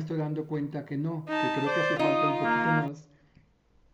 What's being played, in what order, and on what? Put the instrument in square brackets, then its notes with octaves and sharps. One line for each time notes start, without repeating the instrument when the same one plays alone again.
[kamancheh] D#4 A5
[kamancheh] C5 [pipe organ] D5
[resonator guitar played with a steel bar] D#4 [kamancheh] F4 [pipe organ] D#6
[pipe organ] A#3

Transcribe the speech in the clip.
estoy dando cuenta que no, que creo que hace falta un poquito más